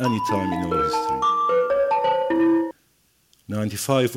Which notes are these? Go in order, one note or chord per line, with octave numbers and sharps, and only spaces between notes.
B5
D#4
F5
A#4
A5
D6
B4
C#5
A5
C5
E4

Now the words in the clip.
any time in our history. 95